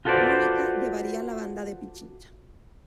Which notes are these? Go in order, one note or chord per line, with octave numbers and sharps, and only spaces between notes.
F4 F#4 A4 B4 C5 D5